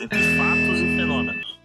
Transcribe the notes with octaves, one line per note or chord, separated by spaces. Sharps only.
E2 G#3 A6 D7 E7